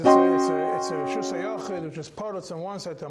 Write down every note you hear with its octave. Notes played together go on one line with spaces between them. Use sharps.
C#4 F#4 D#5 G5 C6